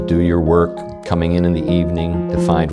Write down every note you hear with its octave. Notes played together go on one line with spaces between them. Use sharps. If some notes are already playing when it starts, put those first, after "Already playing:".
Already playing: F3 G#3 C5
F4
D#5
G#5
C5
F4
D#3
F3 D#5
G#5
F3
C5
F3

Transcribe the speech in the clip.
do your work, coming in in the evening to find